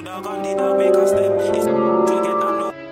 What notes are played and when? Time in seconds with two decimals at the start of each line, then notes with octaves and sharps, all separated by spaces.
0.13 G3
0.37 G3
0.57 C4
0.74 B2
0.98 G#3
1.30 F3
1.48 A3
1.69 D5
1.86 F#3
2.05 E4
2.21 D6
2.46 G#5